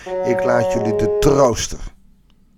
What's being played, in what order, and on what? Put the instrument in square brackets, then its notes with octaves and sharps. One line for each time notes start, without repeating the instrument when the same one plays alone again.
[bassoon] F#3
G#3